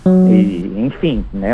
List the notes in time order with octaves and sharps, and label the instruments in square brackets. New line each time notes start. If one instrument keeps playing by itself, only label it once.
[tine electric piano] F#3